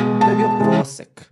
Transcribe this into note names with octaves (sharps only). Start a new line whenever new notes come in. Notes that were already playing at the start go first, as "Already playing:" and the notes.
Already playing: B2 G#3
A5
E3 G#3